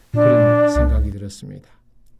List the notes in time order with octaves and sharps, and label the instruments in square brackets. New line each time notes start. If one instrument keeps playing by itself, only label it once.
[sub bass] A#2 [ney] D4
[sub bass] C2